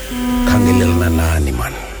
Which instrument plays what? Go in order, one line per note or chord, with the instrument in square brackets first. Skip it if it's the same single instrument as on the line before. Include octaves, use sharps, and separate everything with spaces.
[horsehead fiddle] B3